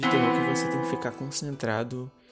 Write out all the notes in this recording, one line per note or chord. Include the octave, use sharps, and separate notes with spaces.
E3 B3 C4